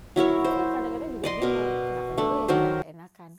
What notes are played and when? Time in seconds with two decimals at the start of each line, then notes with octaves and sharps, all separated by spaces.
0.16 F#3 E4 A#4 C#5
0.44 C5
1.24 D5 D#5 C6
1.42 B2 A#4
2.18 A3 D4
2.48 D#3 F#3 A#4 C5